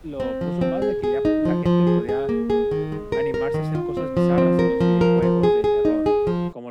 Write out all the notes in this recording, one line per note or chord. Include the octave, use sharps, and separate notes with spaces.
C4
F3
C4
G#4
G#4
D#4
F3
F3
G#4
G#4
A#3
G#4
D#3
G#3
A#4
A#4
D#3
F4
C4
F3
C4
A#4
F3
A#4
F3
G#4
G#4
D#4
G#4
F3